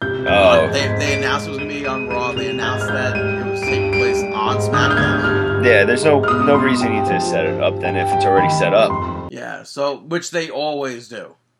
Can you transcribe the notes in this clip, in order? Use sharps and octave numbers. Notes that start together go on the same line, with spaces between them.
C3 G6
F2 G6
G#2 G#6
G#2 B6
G#3 D7
G#3
G#3 D#7
G#3 D#7
C3 D#7
C3 F7
G#2 G#6
F6
G#2 G6
G3 D#7
G3
D7
G2 D#7
G3 D7
G3
G#2
D3 D#6
F6
G6
D3 G#6
G2 F6
G2
G#3
G#2
F6
B2 D#6
B2 C6
G2 G5
F3
G2
G2
G2 G5
G2 G5
D#3 B5
G3
F2 C6